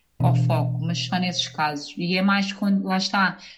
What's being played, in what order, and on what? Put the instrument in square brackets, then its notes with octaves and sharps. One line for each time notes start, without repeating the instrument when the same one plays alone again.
[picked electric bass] B2 E3 D4